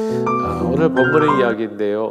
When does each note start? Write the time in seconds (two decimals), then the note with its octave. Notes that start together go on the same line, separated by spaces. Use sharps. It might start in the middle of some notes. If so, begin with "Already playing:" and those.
Already playing: A3
0.09 B2
0.26 B2 D6
0.44 E2
0.61 F3
0.78 C4
0.94 B2 G6
1.04 F6
1.11 B3 E6
1.20 D6
1.28 G3 C6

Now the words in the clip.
아, 오늘 본문의 이야기인데요.